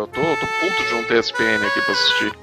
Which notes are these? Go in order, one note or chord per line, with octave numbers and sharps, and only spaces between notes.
A4
B4
C#5
B4
B4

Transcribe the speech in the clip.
Eu tô, eu tô puto de não ter ESPN aqui pra assistir.